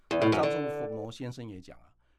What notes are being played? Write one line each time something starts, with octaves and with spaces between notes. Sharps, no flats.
E2
A2
F#2
D3